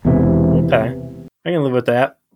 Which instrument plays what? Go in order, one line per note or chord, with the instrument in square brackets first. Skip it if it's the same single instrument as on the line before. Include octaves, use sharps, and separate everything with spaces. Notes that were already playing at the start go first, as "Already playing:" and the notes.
[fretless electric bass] E1 E2 C3 E3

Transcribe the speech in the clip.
Okay, I can live with that.